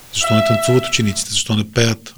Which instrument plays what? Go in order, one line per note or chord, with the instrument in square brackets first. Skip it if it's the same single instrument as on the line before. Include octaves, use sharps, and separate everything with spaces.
[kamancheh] E5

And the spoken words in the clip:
Защо не танцуват учениците, защо не пеят?